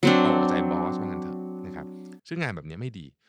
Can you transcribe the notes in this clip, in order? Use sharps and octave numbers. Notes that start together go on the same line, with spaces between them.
F#3 C4 D4